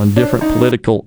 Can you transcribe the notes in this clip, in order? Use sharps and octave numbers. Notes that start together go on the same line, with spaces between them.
D4
D#4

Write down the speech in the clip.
and different political